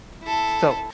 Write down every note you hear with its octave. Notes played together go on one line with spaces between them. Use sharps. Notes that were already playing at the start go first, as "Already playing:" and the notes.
E4 A4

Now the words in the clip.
So,